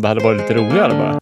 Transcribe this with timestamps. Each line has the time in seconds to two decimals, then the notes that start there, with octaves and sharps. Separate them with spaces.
0.19 C5
0.39 G#3
0.57 G#5
0.70 A#3
0.90 D3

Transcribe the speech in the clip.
det hade varit lite roligare bara.